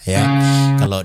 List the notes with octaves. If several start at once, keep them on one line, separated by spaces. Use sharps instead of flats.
C#3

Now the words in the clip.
ya. Kalau